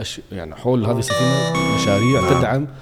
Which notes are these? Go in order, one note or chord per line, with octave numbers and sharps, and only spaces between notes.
C3
E3 D5 A#6
C2 C#6
F#3 C4